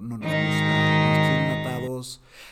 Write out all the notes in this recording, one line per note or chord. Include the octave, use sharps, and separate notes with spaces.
G#2 D#3 F#3 D#4